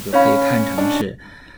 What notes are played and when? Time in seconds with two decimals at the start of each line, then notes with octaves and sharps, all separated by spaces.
0.13 C#4 C#5 F5 B5
0.78 D4